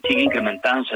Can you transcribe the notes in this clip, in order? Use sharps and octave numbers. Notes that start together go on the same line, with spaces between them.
B4
C#5
D#5
E5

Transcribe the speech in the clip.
siga incrementándose